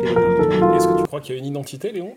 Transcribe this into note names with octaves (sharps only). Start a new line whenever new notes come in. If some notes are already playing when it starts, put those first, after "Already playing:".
Already playing: F#1 A#4
F3
A#4
F#1
D#3 A4
F#3
F4
F#3